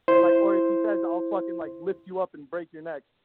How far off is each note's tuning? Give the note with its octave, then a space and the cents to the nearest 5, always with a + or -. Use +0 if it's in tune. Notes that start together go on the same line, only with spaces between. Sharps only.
E4 +20 C5 +0